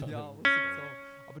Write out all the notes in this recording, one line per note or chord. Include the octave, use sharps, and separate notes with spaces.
C#4